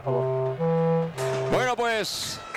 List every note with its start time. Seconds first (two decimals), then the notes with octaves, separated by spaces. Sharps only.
0.03 C3
0.58 E3
1.13 C3